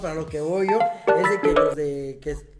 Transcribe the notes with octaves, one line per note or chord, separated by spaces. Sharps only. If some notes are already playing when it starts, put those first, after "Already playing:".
A5
F5
G4 A#4 D5 A5 F#6
B5 E6 A6 B6
D4 A4
B4 C#5 D#5 D6 E6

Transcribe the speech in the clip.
Pero a lo que voy yo es de que los de que,